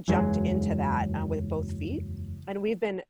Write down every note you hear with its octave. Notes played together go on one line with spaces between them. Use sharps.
F#1 E2 F#3 G#3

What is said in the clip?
jumped into that uh, with both feet and we've been